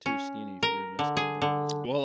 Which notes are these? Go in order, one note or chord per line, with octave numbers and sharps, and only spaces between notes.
C#4
A#4
D3
G#4
D3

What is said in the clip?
too skinny for investigative journalism. Well,